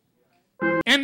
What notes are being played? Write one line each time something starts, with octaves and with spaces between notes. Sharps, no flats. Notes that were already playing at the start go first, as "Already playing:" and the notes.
E3 C5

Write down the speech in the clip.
And